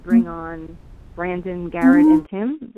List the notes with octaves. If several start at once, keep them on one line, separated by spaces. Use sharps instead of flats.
A#3
C4
D4
D#4